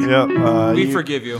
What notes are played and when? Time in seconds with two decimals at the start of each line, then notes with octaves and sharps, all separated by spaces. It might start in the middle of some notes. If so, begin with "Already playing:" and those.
Already playing: C#4
0.30 F#4
0.35 A2 E3 E4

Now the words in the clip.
Yep. Uh, We forgive you.